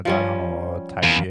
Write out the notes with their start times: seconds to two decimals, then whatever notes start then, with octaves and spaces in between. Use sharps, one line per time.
0.05 F3 G3 C#4
1.03 E2 A#3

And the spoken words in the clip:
Eh, der har nå Tag